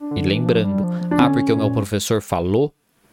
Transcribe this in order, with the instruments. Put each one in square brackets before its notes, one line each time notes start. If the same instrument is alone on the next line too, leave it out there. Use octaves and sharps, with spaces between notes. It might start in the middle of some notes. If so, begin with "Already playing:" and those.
Already playing: [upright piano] D4
[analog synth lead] D3
E3
F3
G3
F3
F3
[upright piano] D4
[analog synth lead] D3 [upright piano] C#4
[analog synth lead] A#2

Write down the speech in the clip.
E lembrando, ah, porque o meu professor falou,